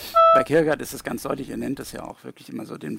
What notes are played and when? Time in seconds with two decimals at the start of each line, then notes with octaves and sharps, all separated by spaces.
0.15 E5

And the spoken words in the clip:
Bei Kierkegaard ist es ganz deutlich, er nennt es ja auch wirklich immer so den